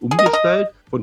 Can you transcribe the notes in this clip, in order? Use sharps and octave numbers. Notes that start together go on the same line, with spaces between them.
G#4
D#5
A#4
D#5